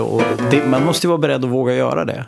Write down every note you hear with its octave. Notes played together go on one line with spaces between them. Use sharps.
E3 F3 B3 A#4 D5
B1 B2
D3 F4
F2 E3 G3